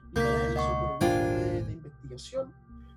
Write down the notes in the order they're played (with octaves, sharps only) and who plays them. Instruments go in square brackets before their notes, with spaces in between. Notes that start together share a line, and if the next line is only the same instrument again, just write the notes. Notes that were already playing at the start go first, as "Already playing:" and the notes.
[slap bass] C#2 B2 D#3 [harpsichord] A#3 [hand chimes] G6 B6
[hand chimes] D#5 F#5 C#6
[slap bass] D#1 G#1 [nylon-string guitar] A#3 D4 F4 [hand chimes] C5 [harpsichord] G5 G#5